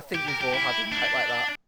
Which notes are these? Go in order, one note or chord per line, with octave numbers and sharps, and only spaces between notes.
G4
A#4
G4
E4
D4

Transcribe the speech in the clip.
think we've all had a night like that